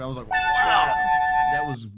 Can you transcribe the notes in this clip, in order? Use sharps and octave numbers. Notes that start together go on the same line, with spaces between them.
F#5 A5 A6